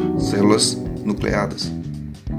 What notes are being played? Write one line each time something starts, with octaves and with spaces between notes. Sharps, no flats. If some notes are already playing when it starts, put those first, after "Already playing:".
Already playing: D#3 F#3
A1
B2